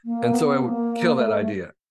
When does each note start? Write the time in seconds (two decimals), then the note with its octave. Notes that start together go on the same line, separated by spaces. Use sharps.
0.05 A#3
0.33 B3
0.62 A#3
1.19 A3